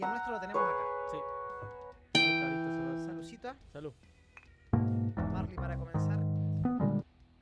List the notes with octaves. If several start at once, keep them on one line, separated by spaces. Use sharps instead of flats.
F#5 A#5 E6
G#4 B4 C#5
E3 G5
G#2 B2 A#3
F1 E2 G#2
C2
G#2 D#3
B3
A#2 D3 G3 G#3